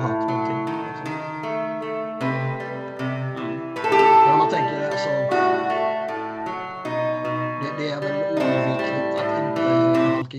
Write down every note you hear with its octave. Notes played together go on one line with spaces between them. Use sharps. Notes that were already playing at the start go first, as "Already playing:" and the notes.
Already playing: A2 A3
F#3
D#3
D#3
A3
A3
C3 B4
G3
C3
E3
A2 B4
A4
G4
A4
A2
G3
G3
A2 F#4
A3
A2
F#3
B2 D#4
B2
G3
G3
D#4
A2 C4
G3
A2
E3
C3 C4